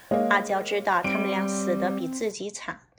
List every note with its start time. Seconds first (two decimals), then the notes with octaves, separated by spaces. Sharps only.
0.11 G#3 A#3 C#5 D#5 F5
1.04 G3 C4 D7